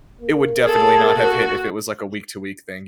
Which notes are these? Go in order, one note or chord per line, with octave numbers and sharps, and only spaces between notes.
A#3
G#4 A4
F#4